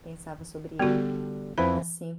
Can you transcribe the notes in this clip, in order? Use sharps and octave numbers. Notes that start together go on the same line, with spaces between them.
D3 G3 B3 F#4
F2 E4 B4 C5